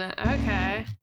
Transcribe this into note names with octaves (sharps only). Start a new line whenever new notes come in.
C#2 A2 A#3 C#4